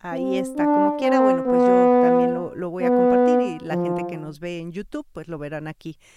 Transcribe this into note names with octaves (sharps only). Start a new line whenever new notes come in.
C4
D4
C4
B3
B3
F3